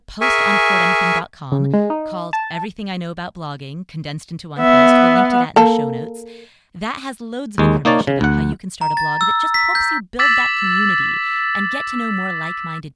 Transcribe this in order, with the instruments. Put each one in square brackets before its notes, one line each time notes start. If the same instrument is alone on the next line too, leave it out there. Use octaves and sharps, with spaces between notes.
[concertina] G#4 A#4 E5 G#5 C#6
[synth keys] C#3
G#3
D#4
A5
[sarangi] B3 [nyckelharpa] E5
[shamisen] A#3 A4
[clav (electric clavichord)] D#2 G#3
A#3 D#4 C#5 D5 A5
C#3
D2 F#5
[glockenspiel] A#5
A6
E6
B6
G6
[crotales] D6 E6 A6 B6 F#7